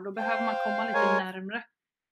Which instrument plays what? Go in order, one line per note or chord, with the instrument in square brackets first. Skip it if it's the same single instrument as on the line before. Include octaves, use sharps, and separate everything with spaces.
[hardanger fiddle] C5 F5 [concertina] G5
[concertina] G#3 A#4 C#5 [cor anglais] G#5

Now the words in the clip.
Då behöver man komma lite närmre.